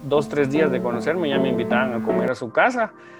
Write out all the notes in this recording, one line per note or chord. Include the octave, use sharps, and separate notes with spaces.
A2
F#3 A3
A2
F#3 A3
A2
F#3 A3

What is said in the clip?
Dos, tres días de conocerme ya me invitaban a comer a su casa.